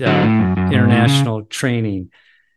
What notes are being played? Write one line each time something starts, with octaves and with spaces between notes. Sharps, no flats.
D3 F#3
A2
F#2
F#2
G#2
A2
C#3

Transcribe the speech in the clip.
uh, international training,